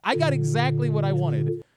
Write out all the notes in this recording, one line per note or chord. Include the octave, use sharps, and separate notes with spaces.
A#2 D3